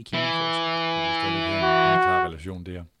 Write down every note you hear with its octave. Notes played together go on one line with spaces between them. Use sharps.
E3
F#4